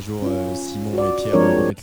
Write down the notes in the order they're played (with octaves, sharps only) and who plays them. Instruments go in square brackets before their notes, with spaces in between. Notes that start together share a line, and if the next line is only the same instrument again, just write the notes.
[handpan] C#4 F4
F#4 D5
F3 G#3 C4 D4 A#4 C#5